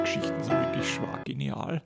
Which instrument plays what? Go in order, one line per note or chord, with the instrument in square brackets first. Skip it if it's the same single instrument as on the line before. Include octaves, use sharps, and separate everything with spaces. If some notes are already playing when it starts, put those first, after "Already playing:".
Already playing: [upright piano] F#2 E4 E5
E3 C#4
F#2 E4 E5
E3 C#4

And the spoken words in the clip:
Geschichten sind wirklich schwach genial.